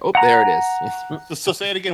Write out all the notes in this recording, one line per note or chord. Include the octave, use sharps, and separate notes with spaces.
F#5 A#5